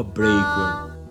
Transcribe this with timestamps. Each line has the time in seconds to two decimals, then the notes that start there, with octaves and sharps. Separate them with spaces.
0.21 D4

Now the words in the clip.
oh Breakwell,